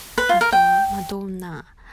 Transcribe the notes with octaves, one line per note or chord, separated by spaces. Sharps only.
B4
F4
A#4
G5